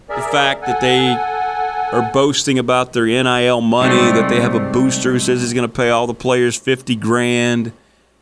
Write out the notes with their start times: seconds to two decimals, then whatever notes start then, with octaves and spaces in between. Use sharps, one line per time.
0.10 G#4 A#4 D5 E5
0.62 A4 F#5 G#5
3.81 G#2 C3 G3 A3 C4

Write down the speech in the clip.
the fact that they are boasting about their NIL money, that they have a booster who says he's going to pay all the players 50 grand.